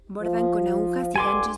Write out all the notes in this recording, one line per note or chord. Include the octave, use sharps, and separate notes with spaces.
F3
G2 D3 G#5 C6 D6